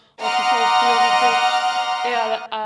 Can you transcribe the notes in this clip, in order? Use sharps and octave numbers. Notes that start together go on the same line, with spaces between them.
D#5 F#5 A#5 C6 D6 F6